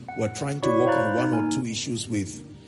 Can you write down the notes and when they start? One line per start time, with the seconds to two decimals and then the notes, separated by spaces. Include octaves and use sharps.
0.09 F#5
0.63 E4 F#4 C#5 D5 B5 C#6
0.86 C5 F5 A#5 B5 F#6 A6
1.18 D#4
1.33 A#3 G#5 F6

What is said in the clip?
We're trying to work on one or two issues with